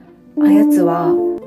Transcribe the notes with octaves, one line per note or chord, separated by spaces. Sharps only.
D4
F4